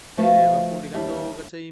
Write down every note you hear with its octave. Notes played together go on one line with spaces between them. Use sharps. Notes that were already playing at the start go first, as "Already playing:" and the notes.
F3 A3 F4 F#4 B4 F5
D#2 G3 D4 E4 G4 E5